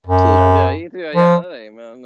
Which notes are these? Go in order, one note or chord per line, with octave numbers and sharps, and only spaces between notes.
F#2
F3